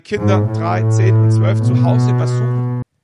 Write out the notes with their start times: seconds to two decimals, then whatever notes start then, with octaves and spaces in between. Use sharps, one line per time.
0.20 G#2
0.48 A2
1.61 B2